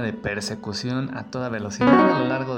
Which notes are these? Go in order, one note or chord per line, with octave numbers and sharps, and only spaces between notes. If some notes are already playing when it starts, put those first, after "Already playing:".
B3
C#4
F#4
D#4